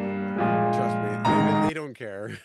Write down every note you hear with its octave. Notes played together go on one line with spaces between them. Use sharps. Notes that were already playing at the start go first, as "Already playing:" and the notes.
Already playing: G2 G3 A#3
A#2 F3 G#3
A1 G#2 D#3 A#5